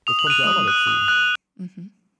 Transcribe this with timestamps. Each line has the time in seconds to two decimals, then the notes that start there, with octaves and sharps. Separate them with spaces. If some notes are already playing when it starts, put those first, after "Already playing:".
0.07 D#6 F7
0.19 F#7
0.27 F#6 D#7 F7
0.47 D#6
0.68 F#6
0.87 D#6
1.08 F#6